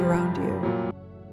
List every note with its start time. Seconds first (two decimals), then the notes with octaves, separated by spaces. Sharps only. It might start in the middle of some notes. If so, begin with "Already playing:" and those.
Already playing: G1 F2 C3 F3 G3 G4
0.63 A#2 F#3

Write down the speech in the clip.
around you.